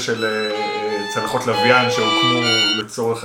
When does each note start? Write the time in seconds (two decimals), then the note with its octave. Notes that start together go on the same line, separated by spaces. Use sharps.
0.17 E6
0.52 G#4
0.89 A5
1.53 B4 G#5
1.95 E4 D6
2.43 F#5 F6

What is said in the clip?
של אה, אה, צלחות לוויין שהוקמו לצורך